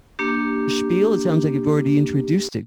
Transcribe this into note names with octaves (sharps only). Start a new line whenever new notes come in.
A#3 D4 G4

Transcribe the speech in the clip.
spiel. It sounds like you've already introduced it.